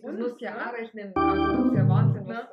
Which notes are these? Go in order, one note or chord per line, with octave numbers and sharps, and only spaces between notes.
D#2 D4 E4 G4 G5 D6
B3 C4 D#4
A#2 D3 G3